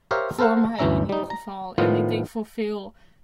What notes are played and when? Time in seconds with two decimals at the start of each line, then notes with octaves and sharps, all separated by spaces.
0.11 G4 A#4 C5 C#5 E5 F5
0.39 A4 A#4 C5 F5 F#5
0.79 G1 D2 E3 C#4 E5 A#5
1.09 G3 D#4
1.30 A#5
1.78 A2 D#3 F3 B3 F4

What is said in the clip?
Voor mij in ieder geval. En ik denk voor veel